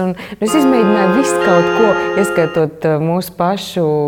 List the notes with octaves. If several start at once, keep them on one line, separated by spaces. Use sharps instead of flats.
F3 F4 G#4 C5 D#6
F6 A#6 F7